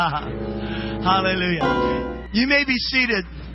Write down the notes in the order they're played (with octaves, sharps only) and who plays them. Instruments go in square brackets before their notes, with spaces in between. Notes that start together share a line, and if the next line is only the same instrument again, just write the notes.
[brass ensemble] C#2 A2 G#3
[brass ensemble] D2 B2 [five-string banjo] C4 F4 B4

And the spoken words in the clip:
Hallelujah. You may be seated